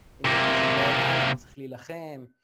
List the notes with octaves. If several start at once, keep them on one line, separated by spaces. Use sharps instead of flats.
C3 A#3